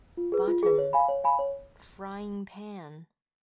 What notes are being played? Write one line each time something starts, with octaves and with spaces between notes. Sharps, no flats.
F4
G#4 B4
F4
G#4 B4
C#5
F5 G#5 B5
C#5
F5 G#5 B5
C#5